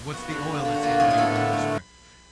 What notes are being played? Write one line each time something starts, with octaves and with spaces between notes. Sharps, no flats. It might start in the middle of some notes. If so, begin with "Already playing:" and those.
B3 F#4
D3
A#3
D3
F#4
A#3 F4
A2 G#4
G#4
B3 A4
D3
A3